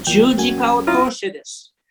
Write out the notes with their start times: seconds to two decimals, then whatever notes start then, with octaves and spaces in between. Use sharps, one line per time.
0.07 E2 A#2 G5
0.37 F#2 A#3 F#4 G#5
0.87 E4 F4 C#5 A#5 D#6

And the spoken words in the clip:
十字架を通してです。